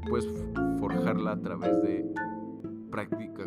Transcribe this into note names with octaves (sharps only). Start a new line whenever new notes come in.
A3 G#4
E3 C#4 F4 F5
F3 F#3 B3 A4 C5
D#4 E4 G#4 C5 D5 F5
A5 F#6 A6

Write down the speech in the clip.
puedes forjarla a través de práctica